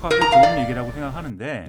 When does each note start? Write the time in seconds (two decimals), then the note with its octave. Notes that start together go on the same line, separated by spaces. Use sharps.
0.11 A#4
0.21 A#5
0.32 F5
0.43 D5